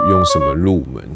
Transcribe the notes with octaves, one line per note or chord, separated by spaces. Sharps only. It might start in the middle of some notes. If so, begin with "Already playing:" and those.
Already playing: D5
C#5
C#5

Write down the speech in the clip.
用什么入门？